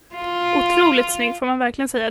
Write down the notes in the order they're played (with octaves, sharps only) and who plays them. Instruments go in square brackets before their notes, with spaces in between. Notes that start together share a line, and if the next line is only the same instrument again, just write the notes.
[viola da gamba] F4